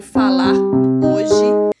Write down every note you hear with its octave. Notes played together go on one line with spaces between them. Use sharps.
C4
G3
C3
D#4
G#3